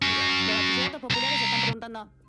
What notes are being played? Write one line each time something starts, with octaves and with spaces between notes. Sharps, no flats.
C#4 F#4
C2 A#5